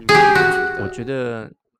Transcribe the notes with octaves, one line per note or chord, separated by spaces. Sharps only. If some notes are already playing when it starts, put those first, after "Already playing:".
G#4
G4
F#4